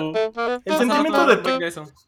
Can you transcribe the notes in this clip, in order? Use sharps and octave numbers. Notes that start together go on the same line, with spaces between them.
A3
A#3
B3
D#4
D4
C#4
C4